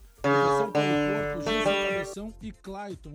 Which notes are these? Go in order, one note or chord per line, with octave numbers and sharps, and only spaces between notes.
C#3
D3
A3
G3